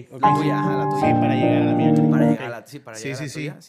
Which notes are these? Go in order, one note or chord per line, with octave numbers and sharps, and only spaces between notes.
D3 G3 D4 G#5 C6
D3 G3 D4
A#2 F3 A#3 D4 D#5 G5
A#2 F3 A#3 D4
D#3 A#3 D4
A#3 D4